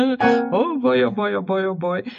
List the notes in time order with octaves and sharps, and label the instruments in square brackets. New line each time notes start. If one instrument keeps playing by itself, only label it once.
[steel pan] A#3 C4 A#4 F#5 G#5